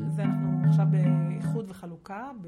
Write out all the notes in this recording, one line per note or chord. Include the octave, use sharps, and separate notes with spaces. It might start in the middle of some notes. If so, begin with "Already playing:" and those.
Already playing: D#3
G3 B3
D#3
G3 B3
D#3